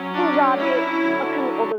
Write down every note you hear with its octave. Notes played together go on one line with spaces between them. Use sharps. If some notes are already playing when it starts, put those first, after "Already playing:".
Already playing: F#3 C#4
D4
E4
D3 F#3 C#4